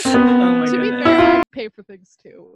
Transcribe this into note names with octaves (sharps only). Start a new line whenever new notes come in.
C4
B3
E4
F4